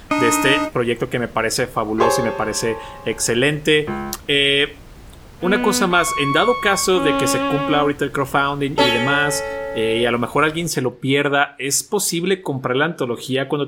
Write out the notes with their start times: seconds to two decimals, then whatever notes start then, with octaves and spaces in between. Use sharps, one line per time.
0.11 D4 D#4 D#5
1.98 G4 G#4 C5 C#5 G#5 A5
3.87 C#2
5.42 B3
5.94 C#6
6.94 C#4
8.78 C#4 A4